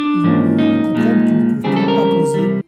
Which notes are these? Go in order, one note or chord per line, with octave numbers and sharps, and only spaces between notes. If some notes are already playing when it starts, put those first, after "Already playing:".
Already playing: D4
G#2 F3 A#3 C#4
D#4
A#2 F3 G#3
C#2 C#3 E3 G3 C4 G#4
A4
A#4
C3 E3 G3